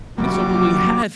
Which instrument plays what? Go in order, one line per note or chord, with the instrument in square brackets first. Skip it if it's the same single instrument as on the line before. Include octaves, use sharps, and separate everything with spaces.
[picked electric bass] C3 F#3 A#3 [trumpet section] G3 F#4 D6